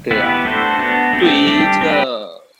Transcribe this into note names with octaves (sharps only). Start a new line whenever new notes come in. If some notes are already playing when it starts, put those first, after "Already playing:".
B3 E4 G4 B4
A3 D4 F#4 A4 C5
B3 D4 F#4
A3 C4 G4
G3 D4 G4
C4 G4 B4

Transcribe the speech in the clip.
对呀，对于这个